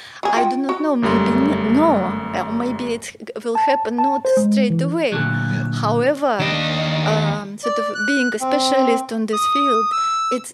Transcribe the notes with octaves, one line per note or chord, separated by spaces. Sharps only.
F#3 G#4
F4 G5
F#4
G1 F#2 G3 A3 C6
A5
A5
C5
G#3
E3
A#2 D3 F#3
D#2 D4 D#5
D5
F#6
C4
D#6
E6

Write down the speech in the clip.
I do not know. Maybe no, or maybe it will happen not straight away. Yeah. However, um, sort of being a specialist on this field, it's